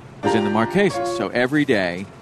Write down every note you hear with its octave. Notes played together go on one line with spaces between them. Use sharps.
D4 F4 G4 A#5
F4 C#5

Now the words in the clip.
was in the Marquesas. So every day